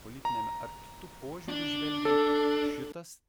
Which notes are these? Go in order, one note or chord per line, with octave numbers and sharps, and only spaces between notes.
A#5
D4
A4